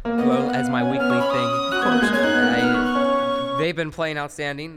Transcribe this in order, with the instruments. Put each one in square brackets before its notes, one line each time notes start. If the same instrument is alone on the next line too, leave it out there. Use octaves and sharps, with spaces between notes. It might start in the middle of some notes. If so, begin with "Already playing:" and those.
[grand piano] A#3
[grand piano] B3 [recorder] D#5
[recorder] D#5
F5
F#5
F5
[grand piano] C#4 [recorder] G#5
[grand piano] C#4
[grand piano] B3 [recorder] F6
[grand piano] C#4 [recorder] C#6
[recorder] B5
D#6
[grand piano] F#4 [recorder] F#6
[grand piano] B3 [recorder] G#6
[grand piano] A#3 [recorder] F#6
[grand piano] G#3 [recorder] G#6
[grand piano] C#4 [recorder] G#6
[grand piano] D#4 [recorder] F#6
[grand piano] B3
A#3
B3
[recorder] F#6
F6
C#6
C#6
[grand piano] C#4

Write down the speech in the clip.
well, as my weekly thing. of course. I they've been playing outstanding.